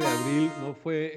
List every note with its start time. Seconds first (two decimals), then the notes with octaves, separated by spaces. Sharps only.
0.01 D#4 F4